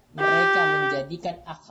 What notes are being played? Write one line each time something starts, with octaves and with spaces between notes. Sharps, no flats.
G4